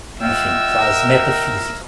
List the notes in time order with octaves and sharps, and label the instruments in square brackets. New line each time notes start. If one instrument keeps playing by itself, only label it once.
[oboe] F4 [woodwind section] D#5 F#5 G5 [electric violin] E5 E6
[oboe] A#4